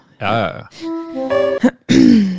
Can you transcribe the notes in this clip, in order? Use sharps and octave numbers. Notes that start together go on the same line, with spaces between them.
E4
C4
G4 C#5 D5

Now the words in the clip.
Ja, ja, ja.